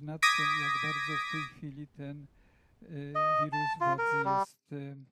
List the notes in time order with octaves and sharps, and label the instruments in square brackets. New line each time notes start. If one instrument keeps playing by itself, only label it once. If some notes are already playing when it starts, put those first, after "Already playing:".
[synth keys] D6 D#6 G#6 A#6 B6 D7
[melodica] D#5
A5
F4
A#4
G3